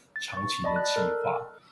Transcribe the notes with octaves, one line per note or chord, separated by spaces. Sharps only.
A6
C#6
D5 D#5 A5 B5
F#6
A4 A#4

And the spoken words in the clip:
长期的计划，